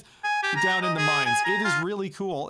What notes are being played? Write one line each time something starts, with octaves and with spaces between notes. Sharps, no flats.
G#5
G4
A#5
D#5
G#4
G#5
A#5
F4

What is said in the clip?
down in the mines. It is really cool.